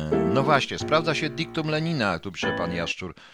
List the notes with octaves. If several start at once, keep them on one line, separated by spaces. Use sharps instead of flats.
G3 A3 A#3 E4 G4 A4
A#1
A1 B4 G#6 A6 F#7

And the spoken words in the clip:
no właśnie, sprawdza się diktum Lenina, tu pisze pan Jaszczur,